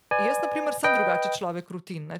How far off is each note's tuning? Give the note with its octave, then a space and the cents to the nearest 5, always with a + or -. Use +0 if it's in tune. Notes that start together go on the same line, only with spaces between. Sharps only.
B4 +20 D5 +30 G#5 +0
B4 +0 D#5 +0 G5 +0